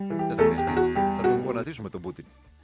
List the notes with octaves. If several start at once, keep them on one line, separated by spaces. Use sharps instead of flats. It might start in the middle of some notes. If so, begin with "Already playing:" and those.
Already playing: G3
E3
G4
E2 A3 A4
G4
E2
F#4
G3 G4
B2 F#4